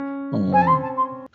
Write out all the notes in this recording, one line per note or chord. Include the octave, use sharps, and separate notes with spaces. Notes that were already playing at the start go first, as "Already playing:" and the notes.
Already playing: C#4
C4 G#5
A5
C6
A5
C6